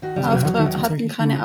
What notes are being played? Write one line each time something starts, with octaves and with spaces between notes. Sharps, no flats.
D#3 F#4
G3
E2
F#3
E2 F#3
D#3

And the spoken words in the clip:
Also wir Auftra hatten, tatsächlich keine null.